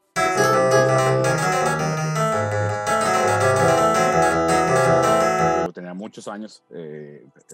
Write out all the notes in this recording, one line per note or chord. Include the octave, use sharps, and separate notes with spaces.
F#3 E4
C2 G#4
A4
C3
C2 G#4
C3
C4
C2
D#3 C#4
C#4
F#3
C4
D#2 C#4
D#3
D#3
A3
G#2
G#2
G#2
A3 C#4
D#4
F#3
C4
G#2 C#4
C3 C#4
E2 C#4
C4
A3
F#3 C4
E2
C#4
E2
F#3 D#4
C3
C#4
E2
A3 C4
F#3
E2